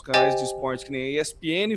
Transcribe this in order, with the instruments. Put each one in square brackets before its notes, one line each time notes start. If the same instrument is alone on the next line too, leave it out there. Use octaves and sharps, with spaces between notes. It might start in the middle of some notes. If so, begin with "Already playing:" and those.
[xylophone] G4 C5 D#5 G5 G#5 A6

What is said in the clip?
canais de esporte, que nem a ESPN